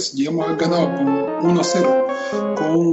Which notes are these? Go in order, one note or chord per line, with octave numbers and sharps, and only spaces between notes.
G#4
F3
C#4
A4
D#4
F4
C5
C4
C#5
G#3
B4